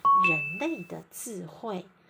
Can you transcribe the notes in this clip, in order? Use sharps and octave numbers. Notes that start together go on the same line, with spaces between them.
C#6
E7